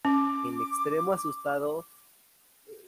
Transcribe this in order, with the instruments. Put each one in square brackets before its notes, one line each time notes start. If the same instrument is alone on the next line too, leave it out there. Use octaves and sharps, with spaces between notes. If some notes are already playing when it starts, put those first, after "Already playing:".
[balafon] C#4 [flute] D6